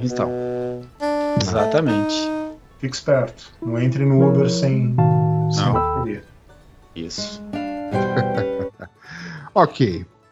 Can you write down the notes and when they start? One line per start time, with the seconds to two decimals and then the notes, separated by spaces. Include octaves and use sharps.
0.10 B2
1.01 D4
1.57 A3
1.88 D#4
3.62 E4
4.18 F3 E4 A#4 C#5
4.72 G#3
4.98 A2 D#3 F#4 F5 A5
5.72 D#2 A4 G5 B5 E6
7.18 G#3
7.53 D4 F5
7.91 E2 B2 G3 C5 G5
8.34 C#4 B4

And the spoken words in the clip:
então. Exatamente. Fique esperto. Não entre no Uber sem, sem Não. bateria. Isso. Ok.